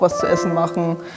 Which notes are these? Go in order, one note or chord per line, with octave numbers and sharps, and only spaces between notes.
D5
E5
C5
F4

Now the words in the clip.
was zu essen machen,